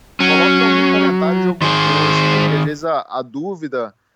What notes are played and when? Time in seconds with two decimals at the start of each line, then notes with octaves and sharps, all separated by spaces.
0.20 F#3 C#4
1.62 D#3 G#3 G#4 C5